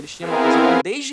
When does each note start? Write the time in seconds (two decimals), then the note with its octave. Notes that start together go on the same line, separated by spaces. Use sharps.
0.20 B3 C4 E4 G#4 A#4 F5